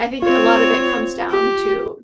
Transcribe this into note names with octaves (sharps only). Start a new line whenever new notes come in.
C4 F4 C#5
G4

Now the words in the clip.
i think a lot of it comes down to